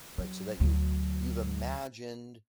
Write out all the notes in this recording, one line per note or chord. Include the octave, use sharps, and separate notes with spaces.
F#3
D2 F#3